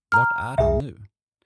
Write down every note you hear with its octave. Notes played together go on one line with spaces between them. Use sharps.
A#5 F6
C2 G#4 E5